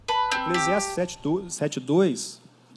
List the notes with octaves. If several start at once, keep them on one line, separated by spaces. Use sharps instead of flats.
B4 A5
C4
G4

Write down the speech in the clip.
Eclesiastes 7,2,